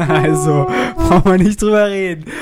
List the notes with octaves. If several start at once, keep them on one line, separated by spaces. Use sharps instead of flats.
F#4
F#4
E4